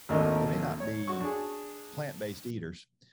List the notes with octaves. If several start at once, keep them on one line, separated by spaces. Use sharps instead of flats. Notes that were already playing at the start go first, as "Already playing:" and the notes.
G#1 D#2 A3 D4 A#4 D#5
C#5
F#4 C#6
D4 G#4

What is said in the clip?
they may not be plant-based eaters,